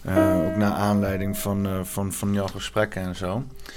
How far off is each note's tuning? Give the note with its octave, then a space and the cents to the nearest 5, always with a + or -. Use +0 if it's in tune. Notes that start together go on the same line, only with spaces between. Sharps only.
D#4 +40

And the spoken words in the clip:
ook naar aanleiding van, van, van jouw gesprekken en zo.